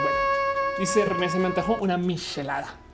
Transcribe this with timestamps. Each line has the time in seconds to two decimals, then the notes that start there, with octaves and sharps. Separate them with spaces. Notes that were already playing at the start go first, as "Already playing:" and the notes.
Already playing: C#5
0.59 C#5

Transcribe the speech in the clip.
Bueno, dice René se me antajó una michelada.